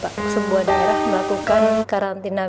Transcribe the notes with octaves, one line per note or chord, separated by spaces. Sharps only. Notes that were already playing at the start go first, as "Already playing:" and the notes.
G#3
D#4 G4 D#5 A5
A3 E5